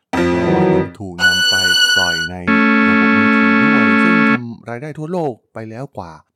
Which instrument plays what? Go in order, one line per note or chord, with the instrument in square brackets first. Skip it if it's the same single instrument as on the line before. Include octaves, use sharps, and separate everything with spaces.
[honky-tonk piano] F2 F3
[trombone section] D#3 E3 F#3
[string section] F#6
[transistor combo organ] A3 C#4